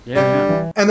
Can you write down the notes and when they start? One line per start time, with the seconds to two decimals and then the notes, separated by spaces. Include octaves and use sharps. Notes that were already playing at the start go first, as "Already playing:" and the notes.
0.16 C3 G3
0.32 D3
0.49 E3